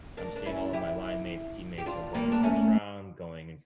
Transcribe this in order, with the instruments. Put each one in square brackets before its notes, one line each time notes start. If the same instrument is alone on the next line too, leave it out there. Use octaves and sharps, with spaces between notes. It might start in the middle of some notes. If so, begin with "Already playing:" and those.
[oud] A#3 D4
D4
C#4 E4
E4 G4
G4
D4 F4
G3 A#3
D4
A3 C#4